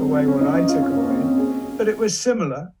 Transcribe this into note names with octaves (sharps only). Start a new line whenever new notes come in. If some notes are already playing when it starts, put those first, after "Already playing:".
Already playing: F#3 G#3 C4
C#4
D#4
D#4
F4
C#4
A#3
C4
C#4
G#4